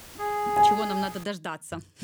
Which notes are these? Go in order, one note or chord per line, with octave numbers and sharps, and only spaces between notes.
G#4
G#5